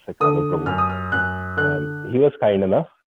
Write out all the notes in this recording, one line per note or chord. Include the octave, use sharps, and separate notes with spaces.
D3 D#6
F#2 F6
D#6
F6
F#2 F#6
D3 F#6